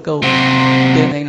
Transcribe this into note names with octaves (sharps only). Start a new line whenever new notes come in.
C3 F#3